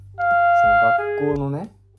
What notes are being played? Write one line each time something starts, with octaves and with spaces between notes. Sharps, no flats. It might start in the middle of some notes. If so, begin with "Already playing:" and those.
F5
G#4